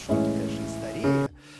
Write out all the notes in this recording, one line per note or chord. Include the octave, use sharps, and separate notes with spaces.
A2 E3 G#3 C#4 E4
C#3